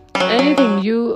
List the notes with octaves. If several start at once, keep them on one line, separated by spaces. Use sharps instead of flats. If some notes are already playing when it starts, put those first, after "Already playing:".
G3
F#3
F#3
F#3